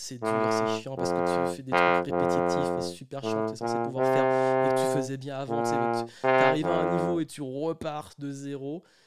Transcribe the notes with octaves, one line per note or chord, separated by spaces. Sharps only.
A2
F2
F2
F2
A2
A#2
C3
A#2
C3
F2